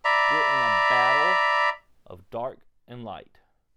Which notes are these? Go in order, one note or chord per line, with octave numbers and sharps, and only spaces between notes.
D5 E5 A#5 B5